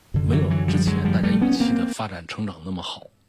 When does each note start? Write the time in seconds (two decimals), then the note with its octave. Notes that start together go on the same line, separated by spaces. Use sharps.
0.14 F#2 D3
0.32 E3 F#3
0.50 E3 F#3
0.68 F3 G3
0.87 F#3 G#3
1.05 F3 G3
1.23 G3 A3
1.41 B3 C#4
1.60 A#3 C4